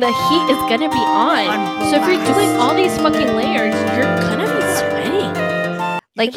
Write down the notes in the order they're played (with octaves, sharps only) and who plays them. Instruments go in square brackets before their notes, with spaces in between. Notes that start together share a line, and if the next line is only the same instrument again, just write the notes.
[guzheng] C4 [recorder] C6
[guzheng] F3
D#4
G4
G4
C4
[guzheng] G4 [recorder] A#5
[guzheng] D#4
G4
[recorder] F5
[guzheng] C4 [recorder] G5
[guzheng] G4
G4
D#4
A3
G4
[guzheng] A#2 [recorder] F5
[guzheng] D#4
G4
D#4
A3
D#4
[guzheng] A3 [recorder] D#5
[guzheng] G4
A3
[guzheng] A3 [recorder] D5
[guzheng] G2
G2
F3
F3
A3
[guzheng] D3 [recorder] D5
[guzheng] G2
G2
G2
G2
F3
[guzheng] F3 [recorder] F5
[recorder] D#5
[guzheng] F3
F3
[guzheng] F4 [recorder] A5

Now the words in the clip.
the heat is gonna be on. On so if you're doing all these fucking layers, you're gonna For be what? sweating. Like